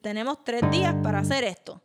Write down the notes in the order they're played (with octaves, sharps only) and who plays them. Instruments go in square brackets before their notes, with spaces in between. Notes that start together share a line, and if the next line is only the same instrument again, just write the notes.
[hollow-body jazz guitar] G2 D3 D#4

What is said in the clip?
tenemos tres días para hacer esto.